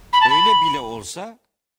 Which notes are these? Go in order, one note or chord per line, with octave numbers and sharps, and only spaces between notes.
B5
A5
B5